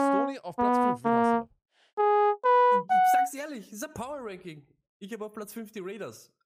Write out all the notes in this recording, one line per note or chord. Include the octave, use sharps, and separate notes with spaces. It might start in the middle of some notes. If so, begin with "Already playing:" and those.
Already playing: C#4
B3
A#3
G#4
B4
F#5